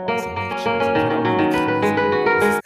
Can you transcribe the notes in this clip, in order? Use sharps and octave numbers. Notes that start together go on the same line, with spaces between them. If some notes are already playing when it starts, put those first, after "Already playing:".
Already playing: F#3
A#3
A#3
A#3
C#4
A#3
C#4
D#3
D#3
F#3
D#3
B4
B4
G#3
B4
F#4
A#4
G#3